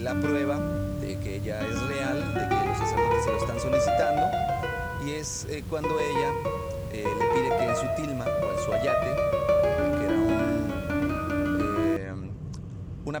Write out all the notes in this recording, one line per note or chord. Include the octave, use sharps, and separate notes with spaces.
D4
D4
C#4
C#4
C#4
D4
C#4
F#4
G4
G#4
A4
A#4
B4
C#5
C#5
D5
D5
F5
F5
F#5
F5
C5
B4
B4
B4
A#4
C#5
B4
A#4
A4
A#4
F5
E5
D#5
E5
D5
C#5
D5
E5
D#5
D5
D5
C#5
D5
G#4
D4
D4
E4
C#4
D4
C#4
D4
D4
D#4
D4
D4
D#4
E4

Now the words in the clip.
la prueba de que ella es real, de que los sacerdotes se lo están solicitando. Y es eh, cuando ella eh, le pide que en su tilma o en su ayate, que era un, una